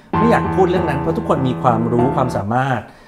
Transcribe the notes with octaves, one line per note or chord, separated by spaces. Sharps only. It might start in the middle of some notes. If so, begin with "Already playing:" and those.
E2 A5 C6
E2
E2
E2
E2
E3
D2 F5 A5